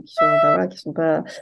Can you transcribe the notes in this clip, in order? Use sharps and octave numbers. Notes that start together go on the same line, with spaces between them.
E5